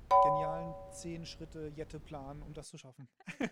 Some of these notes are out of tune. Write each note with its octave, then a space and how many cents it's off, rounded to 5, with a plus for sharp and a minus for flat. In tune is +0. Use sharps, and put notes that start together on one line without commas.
C#5 +25 G5 -45 B5 +20